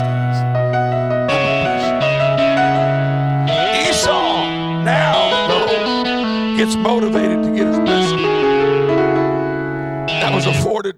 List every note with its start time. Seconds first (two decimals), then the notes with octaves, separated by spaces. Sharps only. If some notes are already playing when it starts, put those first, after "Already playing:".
Already playing: B2 E5 F#5
0.55 D#5
0.73 F#5
0.92 E5
1.10 D#5
1.28 C#3 C#5
1.47 E5
1.65 B2 F#5
1.83 E5
2.01 C#3 D#5
2.20 E5
2.38 C#3 E5
2.57 F#5
2.75 E5
3.48 D#3 E5
3.57 F#5
3.66 A3 E5
3.84 A3 D#5
4.03 F#3 B4
4.21 E3
4.86 E5
4.94 D#3 D#5
5.13 F#3 E5
5.31 G#3 B4
5.49 G#3 A4
5.67 G#3
5.86 B3
6.05 B3
6.23 A3
7.15 D#4
7.60 D#4
7.73 E4
7.87 F#3 F#4
8.05 E3 F#4
8.18 E3
8.24 D#3 G#4
8.42 C#3 G#4
8.60 A4
8.89 E4
8.98 F#4
9.15 E4
10.08 D#3
10.26 C#3
10.43 C#3